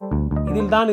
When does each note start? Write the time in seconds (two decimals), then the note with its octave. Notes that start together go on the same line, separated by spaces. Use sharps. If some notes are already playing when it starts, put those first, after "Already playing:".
Already playing: G3 A4 C5
0.11 D2
0.31 D2
0.36 D#5
0.47 D3 D5
0.60 C5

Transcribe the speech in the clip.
இதில்தான்